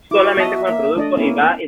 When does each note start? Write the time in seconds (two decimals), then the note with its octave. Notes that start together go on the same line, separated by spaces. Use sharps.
0.11 E4 F#4 B4 D6
0.37 B3 D#5 E5 A5
0.68 A#3
0.97 A3 D4 D5 D#5
1.17 A#3 B3 C#4 E4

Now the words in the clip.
solamente con el producto y va y